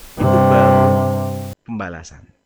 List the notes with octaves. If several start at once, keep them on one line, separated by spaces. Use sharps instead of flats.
G2 C3